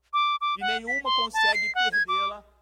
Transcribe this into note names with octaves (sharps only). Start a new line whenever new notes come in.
D6
D6
F#5
B6
C6
A5
C7
F#5
G#6
D6